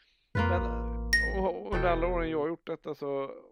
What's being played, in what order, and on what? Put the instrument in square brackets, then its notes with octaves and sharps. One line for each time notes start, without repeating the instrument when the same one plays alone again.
[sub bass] F2 [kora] A#3 F4 B4
[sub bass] A1
[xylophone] A#6
[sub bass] E1 [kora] B2 A4 G5